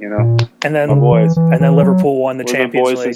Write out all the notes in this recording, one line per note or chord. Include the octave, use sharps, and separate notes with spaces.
A#2
C#3
E3
E3
E3
F#3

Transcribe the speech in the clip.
You know, and then my boys. and then Liverpool won the been Champions boys League.